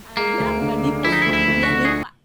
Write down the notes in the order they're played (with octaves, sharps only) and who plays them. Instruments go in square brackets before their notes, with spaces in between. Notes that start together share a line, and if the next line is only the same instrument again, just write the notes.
[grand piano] G#3 [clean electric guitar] A#3
[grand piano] D2
D3
D3
[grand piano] F3 [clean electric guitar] E4
[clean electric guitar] D#4
E4
[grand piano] D2
[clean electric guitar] E4
[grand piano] D2
[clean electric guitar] F#4
[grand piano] D3
[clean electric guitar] G#4